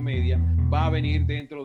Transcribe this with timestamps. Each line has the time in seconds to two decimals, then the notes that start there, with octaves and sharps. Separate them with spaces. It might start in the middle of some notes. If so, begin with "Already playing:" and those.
Already playing: B2
0.13 E2 A#3
0.36 E2 B3
0.58 B2 G3
0.80 B2 A#3
1.03 E2 G3